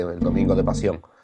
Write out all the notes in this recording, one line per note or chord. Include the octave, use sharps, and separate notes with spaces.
G1 A3 A#3 C4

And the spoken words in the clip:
el Domingo de Pasión.